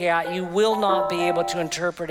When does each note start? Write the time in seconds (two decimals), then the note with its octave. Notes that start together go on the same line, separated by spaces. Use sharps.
0.25 C5 G#5
0.71 D#5 G5 B5
0.89 F4 D5 D#5 C6 E6
1.18 D#5 F5 G5